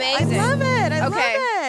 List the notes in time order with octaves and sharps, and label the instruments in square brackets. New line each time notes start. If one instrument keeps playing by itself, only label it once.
[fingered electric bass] A2 D#3 A#3